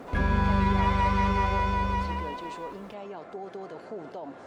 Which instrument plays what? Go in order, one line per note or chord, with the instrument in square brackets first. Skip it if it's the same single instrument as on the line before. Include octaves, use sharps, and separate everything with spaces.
[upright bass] G1 C4 [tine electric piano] D2 G#6 [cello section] G3 [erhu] B4